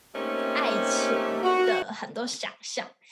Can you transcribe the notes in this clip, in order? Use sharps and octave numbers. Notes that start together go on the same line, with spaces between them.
A3 A#3 C4 C#4 D#4 G4
F#4